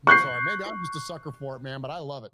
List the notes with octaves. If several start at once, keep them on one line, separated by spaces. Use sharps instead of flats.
C#6 F#6 G6 C7